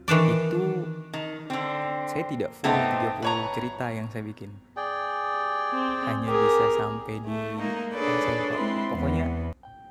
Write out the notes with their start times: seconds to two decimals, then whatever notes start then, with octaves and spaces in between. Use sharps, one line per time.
0.08 D#3 E3 D4 D5
1.13 D#3
1.50 D3 C4
2.64 C3 A3 B3 C4 D#4
3.22 B4 C#5 A#5
4.77 G#4 D5 G5
5.72 C4
6.27 G4 G#4 A#4
7.25 A3
7.59 G#3 A#3 D#4
7.93 D4 G#4 A4 B4 C#5 D5
8.54 G#3 C4 E4 B4 C6
8.94 E2 B3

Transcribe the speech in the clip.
itu saya tidak full 30 cerita yang saya bikin. Hanya bisa sampai di ah saya lupa. Pokoknya